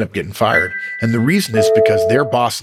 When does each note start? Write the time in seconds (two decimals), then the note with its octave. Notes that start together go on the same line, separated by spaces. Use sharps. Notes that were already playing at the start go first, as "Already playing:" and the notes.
0.52 G6 B6
1.54 A4 E5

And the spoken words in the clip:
up getting fired. And the reason is because their boss